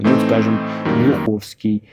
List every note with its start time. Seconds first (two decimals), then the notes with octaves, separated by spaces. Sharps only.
0.04 A2 E3 A3 C4 D#4
0.85 F#2 D#3 G3 A#3